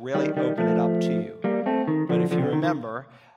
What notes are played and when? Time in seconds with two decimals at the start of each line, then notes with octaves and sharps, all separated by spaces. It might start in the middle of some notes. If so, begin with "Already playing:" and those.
0.15 D#3 G3
0.37 D#3 G3
0.58 F3 A3
1.44 G3 A#3
1.66 A3 C4
1.88 D#3
2.09 D3 F3
2.31 D3 F3
2.38 C3
2.42 D3
2.53 D#3
2.63 D#3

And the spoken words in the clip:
really open it up to you. But if you remember,